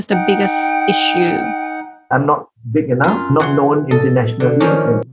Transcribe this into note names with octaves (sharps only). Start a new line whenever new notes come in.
D#4 F#5 G5
F#2 F4
E3 F#5 C6
A4 D#5
D3
D#3 F3 A#3 C#4 D4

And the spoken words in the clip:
is the biggest issue? I'm not big enough, not known internationally, and